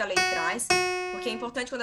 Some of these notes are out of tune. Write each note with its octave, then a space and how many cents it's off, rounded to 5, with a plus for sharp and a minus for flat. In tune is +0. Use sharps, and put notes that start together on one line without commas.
F#4 -5
F#4 -30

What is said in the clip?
a lei traz, porque é importante quando